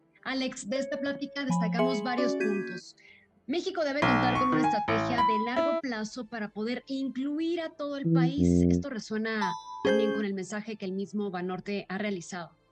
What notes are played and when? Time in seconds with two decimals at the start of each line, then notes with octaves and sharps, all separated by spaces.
0.75 C#5
1.49 F3 G#5 B5
1.79 G#4 E5 G#5 C6 C#7 F#7
2.18 C#4 F#4 D5 D6 A6
2.40 A#3 F#4 G6 G#6 B6 D#7
4.02 B1
4.35 C#6
4.52 D#3
4.64 G#5
4.88 A1
5.18 B5
5.56 E4
8.05 E3
8.38 F2
9.41 A5 B5
9.85 C#4 G#4 C5 G6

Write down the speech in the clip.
Alex, de esta plática destacamos varios puntos. México debe contar con una estrategia de largo plazo para poder incluir a todo el país. Esto resuena también con el mensaje que el mismo Banorte ha realizado.